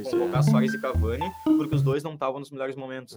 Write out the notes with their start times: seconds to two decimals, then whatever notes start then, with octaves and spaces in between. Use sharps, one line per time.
0.13 F4
0.35 D3
0.47 A3
0.68 G6
0.95 E2
1.21 A5
1.46 D#4
1.73 C#3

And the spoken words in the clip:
Pois é. convocar Soares e Cavani, porque os dois não estavam nos melhores momentos.